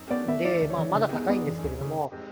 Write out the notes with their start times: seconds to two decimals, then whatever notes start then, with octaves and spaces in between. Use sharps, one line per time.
0.11 B3 D5
0.28 B3 E5
0.45 E3 D5
0.62 D2
0.70 C#5
0.79 E3
0.90 D4
0.96 C#3 E4
1.13 B3 G#4
1.30 B3 D5
1.47 E3
1.64 D2
1.81 C#3